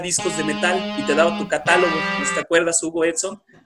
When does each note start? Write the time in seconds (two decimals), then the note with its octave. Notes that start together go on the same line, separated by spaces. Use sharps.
0.19 G#3
1.67 F3 G3 G4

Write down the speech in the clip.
discos de metal y te daba tu catálogo, ¿no te acuerdas, Hugo Edson?